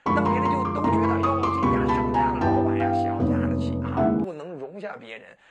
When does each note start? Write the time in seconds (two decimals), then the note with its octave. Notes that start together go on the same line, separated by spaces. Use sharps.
0.06 F#2 D3 F3 G#3 B5 C#6
0.25 A#5 C6
0.45 A#5 C6
0.65 C6 D6
0.84 F#2 C#3 E3 A3 A#5 C6
1.03 B5 C#6
1.23 C#6 D#6
1.43 C6 D6
1.63 C#2 B2 G3 B5 C#6
1.88 A5 B5
2.14 G#5 A#5
2.41 G2 E3 G3 B3 G5 A5
2.80 F5 G5
3.19 F1 D#2 D#3 F#3 B3
3.97 D#2 C#3 E3 G#3 E5 F#5